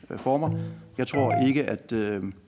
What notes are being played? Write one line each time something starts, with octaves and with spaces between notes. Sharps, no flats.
A2 E3
A2 E3 E5
F5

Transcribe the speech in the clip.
former. Jeg tror ikke, at øh,